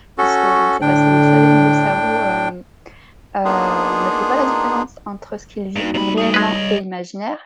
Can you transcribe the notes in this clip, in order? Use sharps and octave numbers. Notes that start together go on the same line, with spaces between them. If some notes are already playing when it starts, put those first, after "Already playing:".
C#4 F#4 A4
A2 D3 D4 G5
A#3 B3 D4 D#4 F4 G#4
G2 A#3 D#4 F#4
C3 G3 B5
A3 G#4
G#3 B4 C#5 D#5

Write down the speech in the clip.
puisque je ne sais pas si vous le savez, mais le cerveau euh, euh, ne fait pas la différence entre ce qu'il vit réellement et l'imaginaire.